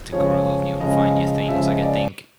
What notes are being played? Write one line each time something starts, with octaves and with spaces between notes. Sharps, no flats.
C#3 F3 G#3 C#5
C#3 F3 G#3 D#5
D#5
C#3 F3 G#3 E5
D#5
D5